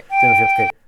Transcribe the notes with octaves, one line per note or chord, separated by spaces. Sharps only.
G5